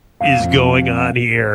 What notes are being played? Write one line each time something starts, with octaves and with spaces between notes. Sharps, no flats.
F2 F5
F2